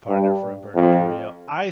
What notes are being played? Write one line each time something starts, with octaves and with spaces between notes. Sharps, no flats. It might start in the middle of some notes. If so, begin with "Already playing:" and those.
G2
F2